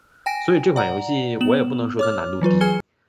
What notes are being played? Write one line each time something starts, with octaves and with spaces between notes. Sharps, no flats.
G5 G#5 A#6 D7
D5 F#5 A#5
B3 E7 F#7
C#5 D6 F6
E3 F#3 F4 B4
G#4 G#5 F6 G#6 C#7 G7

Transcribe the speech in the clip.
所以这款游戏我也不能说它难度低，